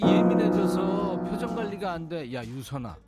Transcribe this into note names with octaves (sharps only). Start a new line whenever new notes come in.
B1 F3 F#3 B3 D#4 F4